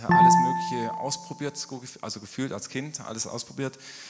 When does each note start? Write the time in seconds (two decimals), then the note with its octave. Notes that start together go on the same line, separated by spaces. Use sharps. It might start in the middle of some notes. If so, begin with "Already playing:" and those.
0.09 F3 A5